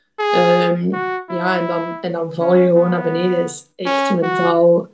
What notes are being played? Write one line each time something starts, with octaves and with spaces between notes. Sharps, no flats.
G#4
F#4
E4
C#4
B3
C#4
F#4